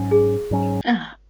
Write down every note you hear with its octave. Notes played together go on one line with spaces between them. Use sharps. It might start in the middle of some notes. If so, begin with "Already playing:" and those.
Already playing: G#2 F#3 C#4
G#4
G#2 F#3 C#4